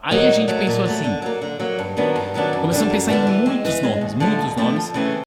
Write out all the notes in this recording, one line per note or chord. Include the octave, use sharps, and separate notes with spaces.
D#3 F#3 A#3 D#4
A#2
F#3 A3
A#2
F#3 A3
D3
F#3 A#3
D3
F#3 A#3
G2
D#3 F#3 B3 D4
G2
D#3 F#3 B3 D4
F#2
D3 G3 B3 D4
F#2
D3 G3 B3 D4
E3
G#3 C4
E3
G#3 C4
D#2
D3 F3 A3 C4
D#2
D3 F3 A3 C4
F2
C#3 E3 A3 C4